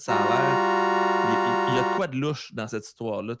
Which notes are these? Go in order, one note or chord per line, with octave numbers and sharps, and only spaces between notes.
G3 F4 F#4 A#5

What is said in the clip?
Ça a l'air. Il y, a de quoi de louche dans cette histoire-là.